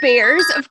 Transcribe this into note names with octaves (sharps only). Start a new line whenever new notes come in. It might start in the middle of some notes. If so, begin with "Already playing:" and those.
Already playing: A#6
B5
D#6
E6 G#6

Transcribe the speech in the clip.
bears, of